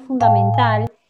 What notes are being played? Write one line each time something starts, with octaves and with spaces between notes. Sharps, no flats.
A2 F5 G5 A5
G#5